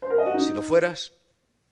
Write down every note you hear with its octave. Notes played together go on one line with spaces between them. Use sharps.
C5
A#4
D#5
F#4
D#4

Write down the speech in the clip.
Si lo fueras,